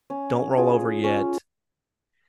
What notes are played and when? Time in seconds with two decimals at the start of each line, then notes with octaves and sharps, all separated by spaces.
0.10 C#4
0.57 F4 G#4
1.04 C#4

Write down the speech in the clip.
Don't roll over yet.